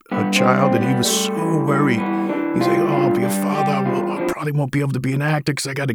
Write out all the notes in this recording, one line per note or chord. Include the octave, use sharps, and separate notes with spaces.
G2 B3
C4
G3
C4
G3
B3
G3 A3
E3
G3
E3 B3
E3 D4
G3 F4
G2 F4
G3 D4
G3 G4
E2 F4
F3 D4